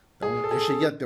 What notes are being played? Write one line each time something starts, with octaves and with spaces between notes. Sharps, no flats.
G#4
A4
G#4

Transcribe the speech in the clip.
Então, eu cheguei a ter.